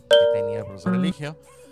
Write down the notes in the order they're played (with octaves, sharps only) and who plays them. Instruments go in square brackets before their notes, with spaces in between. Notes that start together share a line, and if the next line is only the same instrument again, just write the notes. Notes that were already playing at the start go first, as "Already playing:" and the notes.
[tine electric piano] A#4 [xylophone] D5 G7
[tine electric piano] F#3